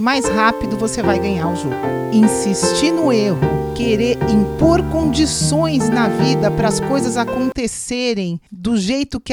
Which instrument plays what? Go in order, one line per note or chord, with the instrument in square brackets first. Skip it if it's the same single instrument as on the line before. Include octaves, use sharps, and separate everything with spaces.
[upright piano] A#4
[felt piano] D4 [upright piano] A4 C5
[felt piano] C3
[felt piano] F2 [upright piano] G4 A#4
[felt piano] D4
[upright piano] G4
[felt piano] C3 [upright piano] F4 A4
[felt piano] C4 [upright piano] G4 A#4
[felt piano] F3 [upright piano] A4 C5
[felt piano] C3
[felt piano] D2 [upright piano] G4 A#4
[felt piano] C3
[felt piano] D2 [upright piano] G4 A#4
[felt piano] D2
D#2
D#3
[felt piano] A#3 [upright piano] A4
[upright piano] G4
F4 A4
[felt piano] D#3 [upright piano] G4 A#4
[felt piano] G3 [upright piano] A#4
[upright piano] A4
G4 A#4
[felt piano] A#2
[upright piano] C5